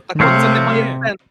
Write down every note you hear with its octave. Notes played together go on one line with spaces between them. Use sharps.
C3 A3 C4 C#5 F5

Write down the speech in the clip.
Так от Ні, це не має ні. сенсу.